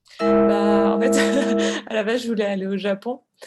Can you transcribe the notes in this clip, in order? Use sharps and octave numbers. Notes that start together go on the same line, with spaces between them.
G#3 E4 A#4 E5 E6